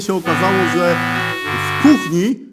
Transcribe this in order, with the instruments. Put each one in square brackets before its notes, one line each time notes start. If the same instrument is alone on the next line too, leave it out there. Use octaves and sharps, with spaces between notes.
[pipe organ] A2 E3 B3
A2 E3
F#4
G2 D3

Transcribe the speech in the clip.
się okazało, że w kuchni